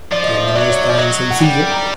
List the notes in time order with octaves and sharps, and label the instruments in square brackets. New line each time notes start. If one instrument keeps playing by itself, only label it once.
[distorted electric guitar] F3 [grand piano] D5
[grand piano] D#5
D#5
E5
[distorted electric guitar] F#3 [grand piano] D5
[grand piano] C#5
D5
[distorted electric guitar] F3
[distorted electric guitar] F#3 [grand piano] D#5
[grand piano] F#5
[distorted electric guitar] G3 [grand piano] G5
[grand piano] A#5